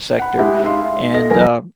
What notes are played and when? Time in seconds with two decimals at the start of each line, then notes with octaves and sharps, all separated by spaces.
0.19 F#5 B5
0.38 G#3 E4 G4
0.63 D#4 E5 F5 C6
1.14 A4 D#5 A#6
1.30 B1 E2 A#4 G#5 A#6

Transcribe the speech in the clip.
sector. And uh,